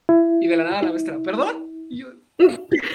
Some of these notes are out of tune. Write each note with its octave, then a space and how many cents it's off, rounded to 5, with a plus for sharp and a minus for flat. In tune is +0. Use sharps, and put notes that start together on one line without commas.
E4 +25
E4 -35